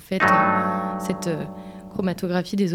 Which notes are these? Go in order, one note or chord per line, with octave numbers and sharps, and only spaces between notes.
G2 F#3 A3 D#4